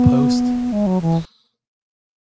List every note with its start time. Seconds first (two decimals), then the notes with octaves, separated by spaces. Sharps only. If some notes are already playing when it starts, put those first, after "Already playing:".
Already playing: B3
0.72 G#3
0.86 F#3
1.01 E3